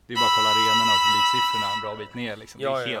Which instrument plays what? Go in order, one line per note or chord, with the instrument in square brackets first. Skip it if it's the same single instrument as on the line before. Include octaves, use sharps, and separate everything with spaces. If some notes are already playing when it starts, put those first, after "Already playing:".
[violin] B5 E6